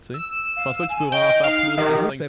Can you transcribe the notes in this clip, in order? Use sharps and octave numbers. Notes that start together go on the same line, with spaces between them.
E6
F5
G#5
D#5 G5
D#4 F5
D#3 G4